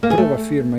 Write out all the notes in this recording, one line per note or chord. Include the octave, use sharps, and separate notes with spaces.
A#3
G#4
A3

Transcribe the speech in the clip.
prva firma